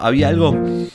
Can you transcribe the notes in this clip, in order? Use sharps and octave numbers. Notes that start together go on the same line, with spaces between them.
G2
F3 A#3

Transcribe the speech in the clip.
había algo